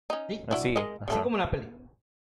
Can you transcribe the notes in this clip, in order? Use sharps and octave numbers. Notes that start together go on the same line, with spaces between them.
C#4 D#4
D4 E4 F#4
G#3 A#4 D#5
C#3 A3 A4